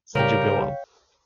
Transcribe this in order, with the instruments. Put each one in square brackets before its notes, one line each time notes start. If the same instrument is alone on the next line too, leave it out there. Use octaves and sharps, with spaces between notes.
[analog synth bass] C#3 [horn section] G3 [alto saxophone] A#4 [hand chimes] C#5 F5 G5